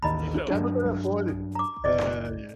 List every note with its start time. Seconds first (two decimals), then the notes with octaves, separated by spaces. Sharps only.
0.02 A1 D#2 D#3 D#5 A#5 B5
0.50 G2 F#3 D4
1.55 A#5 D6
1.84 F#1 D5 D#5 D6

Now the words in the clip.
Então, Quebra o telefone. Ai, ai.